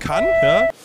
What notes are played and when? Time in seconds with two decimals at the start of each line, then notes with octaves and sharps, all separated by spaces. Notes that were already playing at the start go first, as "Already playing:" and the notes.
0.11 E5